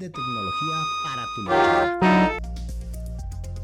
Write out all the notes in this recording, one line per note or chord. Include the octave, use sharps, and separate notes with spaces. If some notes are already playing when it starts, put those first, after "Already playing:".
D#6
D#3 F#3 F4 G4
D3 F#3 D#4 E4 A4